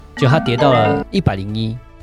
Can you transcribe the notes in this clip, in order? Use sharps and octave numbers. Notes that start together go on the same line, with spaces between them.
B3 D6
G3 A3
G4
C#4 A#4 D#5 A5
D#3 F#3 F#5
G#3 C#4 A4